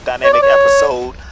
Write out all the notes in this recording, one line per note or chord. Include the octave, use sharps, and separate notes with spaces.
C#5
D5
C#5